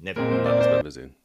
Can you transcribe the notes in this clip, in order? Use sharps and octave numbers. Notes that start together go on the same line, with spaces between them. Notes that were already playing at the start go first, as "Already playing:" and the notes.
A#2 G#3 C4 A#4
C5
D5
C5